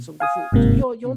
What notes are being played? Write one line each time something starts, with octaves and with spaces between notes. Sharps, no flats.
F5 G#5 D#6
G1 G#2 C3 A#3